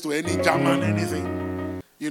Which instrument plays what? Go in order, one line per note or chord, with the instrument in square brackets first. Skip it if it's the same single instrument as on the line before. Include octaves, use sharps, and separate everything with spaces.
[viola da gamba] F#2 [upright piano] D#4
[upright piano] C#4
F4
[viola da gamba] C#3 F3 [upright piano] D#4
[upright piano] C#4
[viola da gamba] G#2 [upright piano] D#4
[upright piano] F4
[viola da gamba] F#2 [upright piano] F4
[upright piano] D#4
D#4
D#4